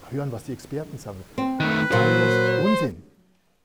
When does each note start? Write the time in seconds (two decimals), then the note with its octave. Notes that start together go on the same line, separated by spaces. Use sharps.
1.38 C4
1.60 D#3 A3 B4
1.92 A#2 F#3 A#3 C5
2.65 C6